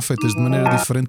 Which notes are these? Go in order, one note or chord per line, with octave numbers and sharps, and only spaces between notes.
D#4 D6 D#7
E3
F#3 A4 D#5 G#5
D#4 F4 A#4 F5 G#5 A5 F6 D#7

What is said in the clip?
feitas de maneira diferente